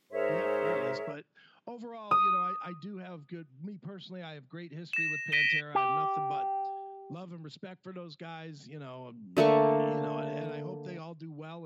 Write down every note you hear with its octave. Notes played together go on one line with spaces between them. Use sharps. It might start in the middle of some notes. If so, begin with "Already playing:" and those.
G#2 G#4 A#4 C5 C#5 E5
D#6
A#6 E7
A#6 B6 D7 D#7 G7
G4
D3 A3 A#3 C#6